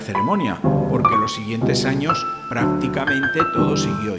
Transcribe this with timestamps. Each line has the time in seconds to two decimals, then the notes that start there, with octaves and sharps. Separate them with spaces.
0.15 B5
0.64 E1 D2 C#3 G3
1.05 D6
1.12 C#6
1.61 C#2 B2 G3
2.09 E6
2.58 D2 D3 F#3
3.07 G6
3.23 G6
3.40 E6
3.56 E2 D3 G3